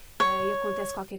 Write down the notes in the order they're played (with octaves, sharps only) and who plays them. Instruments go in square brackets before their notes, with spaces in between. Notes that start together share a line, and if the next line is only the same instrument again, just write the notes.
[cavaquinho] C#5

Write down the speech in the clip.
uh, e acontece qualquer